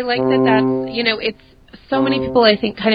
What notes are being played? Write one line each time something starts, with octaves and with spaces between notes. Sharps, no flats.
C3
C3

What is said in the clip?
like that. That's you know, it's so many people I think kind